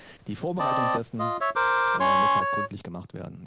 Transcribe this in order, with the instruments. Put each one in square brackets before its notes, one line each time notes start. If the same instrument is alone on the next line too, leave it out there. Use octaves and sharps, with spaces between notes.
[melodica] C4 D5 D#5 A5
F4 D#5
C#5 E5
A#4 C5 D6
C#4 C#5 C6 C#6
C#5